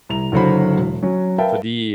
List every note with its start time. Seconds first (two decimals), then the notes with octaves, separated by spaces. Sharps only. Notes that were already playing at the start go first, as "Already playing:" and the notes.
0.09 C2 A#5 F7
0.32 F#1 D3 F#3 F#4 C5 B5
0.77 E1
1.03 F#3 C#4
1.38 A#4 B4 E5 F5 G5 A5